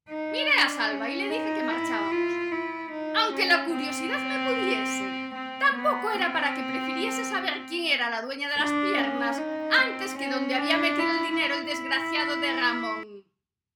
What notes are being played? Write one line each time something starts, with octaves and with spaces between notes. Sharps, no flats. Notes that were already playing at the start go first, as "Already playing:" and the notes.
D#4
D4
C#4
D#4
E4
F4
E4
D#4
C#4
C4
C4
B3
C4
D4
C#4
D#4
C4
C#4
D4
E4
E4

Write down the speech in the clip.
Miré a Salva y le dije que marchábamos. Aunque la curiosidad me pudiese, Tampoco era para que prefiriese saber quién era la dueña de las piernas antes que donde había metido el dinero el desgraciado de Ramón.